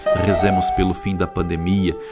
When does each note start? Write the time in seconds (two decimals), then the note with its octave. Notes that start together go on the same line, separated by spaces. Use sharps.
0.06 D#5
0.17 A4
0.28 E5
0.39 F#5